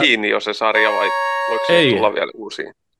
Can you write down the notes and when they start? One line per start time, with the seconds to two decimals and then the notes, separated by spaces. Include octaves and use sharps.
0.74 C#5 A#5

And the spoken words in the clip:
kiinni jo se sarja vai voiko se Ei. tulla vielä uusiin?